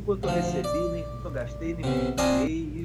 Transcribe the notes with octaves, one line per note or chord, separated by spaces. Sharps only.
D2 F3
D5
B1 C3
C4 D4 F4 D5 D#5 G#5